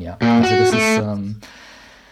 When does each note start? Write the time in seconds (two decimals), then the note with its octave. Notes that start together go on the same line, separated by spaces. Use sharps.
0.22 A#2
0.43 F#4
0.72 A3